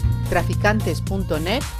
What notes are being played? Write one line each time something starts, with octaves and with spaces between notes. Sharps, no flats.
F2 A#2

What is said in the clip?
traficantes.net